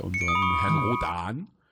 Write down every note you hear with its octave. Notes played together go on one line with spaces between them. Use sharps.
C#7
D7
D#6
B5
C#6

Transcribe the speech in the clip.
unserem Herrn Rodan.